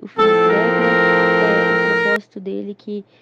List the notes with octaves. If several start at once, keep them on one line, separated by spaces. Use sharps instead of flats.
A2 F3 C4 A4
A#4
A#4